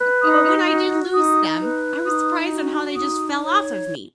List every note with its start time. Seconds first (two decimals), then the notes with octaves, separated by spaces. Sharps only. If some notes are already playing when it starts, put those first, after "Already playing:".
Already playing: B4
0.22 D#4 D#6
0.68 F#4
1.13 D#4 D#6
1.60 B4
2.05 D#4 D#6
2.51 F#4
2.96 D#4 D#6
3.43 C#5